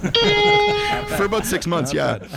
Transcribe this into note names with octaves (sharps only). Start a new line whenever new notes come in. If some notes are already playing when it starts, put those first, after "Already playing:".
A#4
G#4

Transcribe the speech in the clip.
For about six months, yeah.